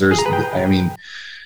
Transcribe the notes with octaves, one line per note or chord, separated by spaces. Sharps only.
G#4
A#5
B4
G5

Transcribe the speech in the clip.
There's i mean